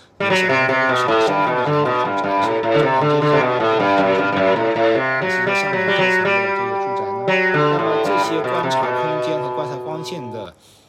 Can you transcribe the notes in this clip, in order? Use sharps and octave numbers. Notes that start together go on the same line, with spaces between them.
G3
F#3
C3
C3
B2
A2
G2
B2
D3
B2
G2
G2
A2
A2
D3
C3
D3
D3
C3
B2
A2
G2
F#2
G2
G2
F#2
A2
A2
C3
F#3
G3
F#3
G3
F#3
G3
F#3
D3
A2
G2
A2
B2
C3
B2